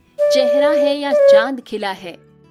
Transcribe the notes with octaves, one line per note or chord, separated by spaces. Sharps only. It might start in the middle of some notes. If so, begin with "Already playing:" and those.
D5
D5
C#5